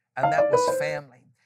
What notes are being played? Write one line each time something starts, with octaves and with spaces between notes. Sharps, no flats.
F5
D5
B4
C5